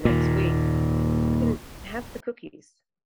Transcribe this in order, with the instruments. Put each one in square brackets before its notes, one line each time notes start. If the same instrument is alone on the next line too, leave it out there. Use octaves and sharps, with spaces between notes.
[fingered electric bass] D#2 A#2